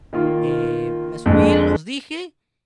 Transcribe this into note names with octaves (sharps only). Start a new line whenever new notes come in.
D#3 A#3 F4
F2 D3 G#3